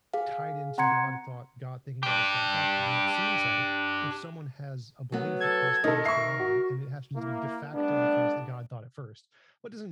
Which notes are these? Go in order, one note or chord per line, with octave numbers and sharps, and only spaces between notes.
G#4 F5
C4 F#5 A#5 C6 G#6 C#7
D4 G4
F#3 B3
A4 G#6
D#3 D#4 A4 A#4
E5 C#6 C7
F#4
A#3 E4
G3 A3 B3 D4